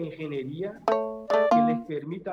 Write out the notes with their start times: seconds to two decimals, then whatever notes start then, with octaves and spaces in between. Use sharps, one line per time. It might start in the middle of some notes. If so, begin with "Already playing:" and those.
0.88 A3 C#5
1.30 G#3 A3 D5
1.51 A#3 F4